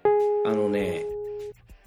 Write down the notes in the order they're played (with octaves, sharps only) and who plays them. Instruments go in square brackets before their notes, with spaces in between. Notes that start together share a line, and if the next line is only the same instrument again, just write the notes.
[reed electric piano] G#4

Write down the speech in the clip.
あのね